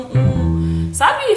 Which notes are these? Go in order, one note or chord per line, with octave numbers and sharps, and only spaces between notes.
C3
F#2
E2